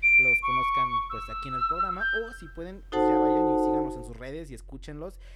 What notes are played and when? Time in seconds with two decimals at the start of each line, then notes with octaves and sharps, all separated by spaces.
0.02 D7
0.42 C#6
1.09 E6
2.00 G6
2.92 D#4 F#4 A4 C5 F#5 A5